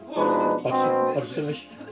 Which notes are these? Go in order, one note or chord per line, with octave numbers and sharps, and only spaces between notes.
B2 F3 G#3 D4 D#4 B4
B2 C4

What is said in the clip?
Boże, więc mi Patrzy, się patrzymy, czy coś.